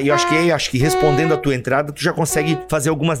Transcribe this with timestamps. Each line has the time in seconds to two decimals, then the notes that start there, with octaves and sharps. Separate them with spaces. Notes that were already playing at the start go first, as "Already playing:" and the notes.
0.10 F4
0.83 F#4
2.31 F#4